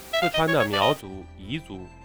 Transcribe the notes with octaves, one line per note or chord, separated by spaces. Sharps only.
E5
F5
D#5
C#5
C#5
D5
D#5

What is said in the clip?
四川的苗族、彝族，